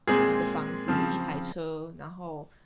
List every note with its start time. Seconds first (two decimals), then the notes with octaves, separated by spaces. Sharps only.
0.07 A#2 G#3 C4 G#4
0.88 C#3 F3 C4